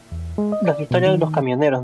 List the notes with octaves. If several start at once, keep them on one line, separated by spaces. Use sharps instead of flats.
E2
G#3
D#5
D5
B2
D#3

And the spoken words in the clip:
Las historias de los camioneros,